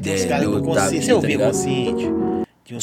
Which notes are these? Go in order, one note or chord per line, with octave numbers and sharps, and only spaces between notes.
B3
F#2
C#3
G3
B3
F#2
C#3
G3
F#3
F#3
A#3
E4
F#3